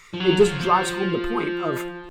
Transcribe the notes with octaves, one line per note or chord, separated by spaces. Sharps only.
F3
F#3
F3
F3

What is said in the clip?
It just drives home the point of